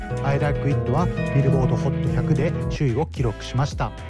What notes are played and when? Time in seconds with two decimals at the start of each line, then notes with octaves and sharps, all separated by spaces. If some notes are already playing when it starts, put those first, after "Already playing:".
Already playing: G#3 F#5
0.10 B2
0.26 G#3
0.40 G#3
0.55 G#3
0.70 A#2
0.87 G#3
1.02 G#3
1.16 E3 D#5
1.32 C#3
1.47 E3
1.62 E3
1.77 G#3
1.93 G#3
2.09 A#2
2.24 G#3
2.38 G#3
2.54 B2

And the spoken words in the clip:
「I Like It」はビルボード HOT100 で首位を記録しました。